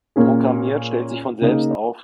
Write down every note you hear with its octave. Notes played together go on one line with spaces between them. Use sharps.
A#2 A#3 C#4 G#4
C#3 A#3 D#4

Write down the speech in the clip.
programmiert, stellt sich von selbst auf.